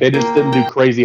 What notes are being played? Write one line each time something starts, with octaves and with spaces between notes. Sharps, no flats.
A#3 G5
A#3
G5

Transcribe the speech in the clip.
they just didn't do crazy